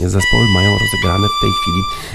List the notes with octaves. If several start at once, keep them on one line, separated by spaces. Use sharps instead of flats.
B5
D6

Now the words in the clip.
Zespoły mają rozegrane w tej chwili